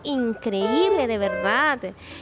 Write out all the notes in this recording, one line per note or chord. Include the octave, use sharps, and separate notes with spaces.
F#6
A4 A#4 E5
G#4
C5 D5 D#5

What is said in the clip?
increíble, de verdad.